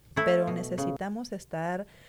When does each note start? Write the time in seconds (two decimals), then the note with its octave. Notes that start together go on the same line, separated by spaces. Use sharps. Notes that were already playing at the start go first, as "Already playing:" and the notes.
0.16 A3 E4
0.47 B2
0.78 C#3